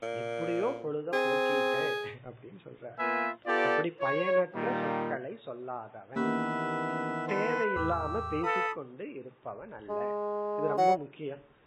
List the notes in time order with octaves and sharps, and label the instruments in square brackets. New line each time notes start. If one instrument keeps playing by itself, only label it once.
[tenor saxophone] A#2
[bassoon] C4 [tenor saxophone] G#4
[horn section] A#3 B3 F4 B4 E5 G#5
B3 F4 G4 A4 D5
C#5
A#2 D#3 G3
[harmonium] D#3 E3 B3 [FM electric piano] A#3 C#4 G4 [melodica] B4 E5
[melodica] A4 C6 [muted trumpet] B4
[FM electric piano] E2 A2 [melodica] G4 E6
[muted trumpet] A4 [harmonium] B4 F5 [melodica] B5 D#6
[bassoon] G#3
[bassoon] F#3 [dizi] F#5